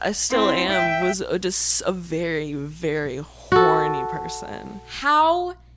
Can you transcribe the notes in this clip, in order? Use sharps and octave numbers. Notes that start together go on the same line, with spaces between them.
C4 E4
E5 G5
F#4 A4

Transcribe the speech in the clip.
I still am. Was a- just a very, very horny person. How